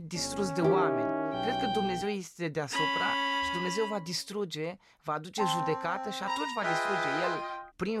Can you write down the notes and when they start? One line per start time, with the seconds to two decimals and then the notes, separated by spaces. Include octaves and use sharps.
0.16 G1 C#4
0.62 D#3 E4 G4
1.33 B1 G5
2.71 C#4 B5
5.38 C4 G5 A5 C6
6.28 A#5 B5
6.64 F4 G#4 B4 D#5 E5 G5
7.24 C6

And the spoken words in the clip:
distrus de oameni. Cred că Dumnezeu este deasupra și Dumnezeu va distruge, va aduce judecată și atunci va distruge El prin